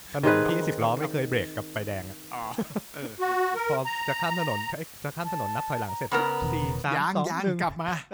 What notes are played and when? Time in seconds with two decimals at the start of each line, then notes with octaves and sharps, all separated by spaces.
0.23 D#3 C4 G#4 B4
3.20 F#4
3.55 A#4
3.85 A#5
5.24 A5
5.88 A#5
6.11 C#3 B3 A#4 A#5
6.42 E1 B2 D#3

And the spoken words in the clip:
ถนนที่สิบล้อไม่เคยเบรกกับไฟแดงอะอ๋อเออพอจะข้ามถนนเอ้ยจะข้ามถนนนับถอยหลังเสร็จปุ๊บสี่สามยังสองยังหนึ่งกลับมา